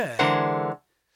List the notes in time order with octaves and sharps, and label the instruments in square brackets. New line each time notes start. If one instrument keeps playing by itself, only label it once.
[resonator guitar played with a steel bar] D3 E3 G#3 A#4 C5 F#5